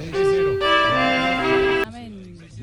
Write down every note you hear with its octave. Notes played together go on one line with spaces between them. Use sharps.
G4
E4 D5
C4 F5
E4 G4